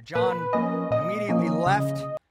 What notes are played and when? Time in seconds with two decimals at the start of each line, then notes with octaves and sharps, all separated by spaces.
0.15 A#2 B4
0.53 F3 A#3 C#4 D#5
0.91 A#2 D#5
1.29 F3 A#3 C#4
1.66 C#3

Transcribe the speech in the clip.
John immediately left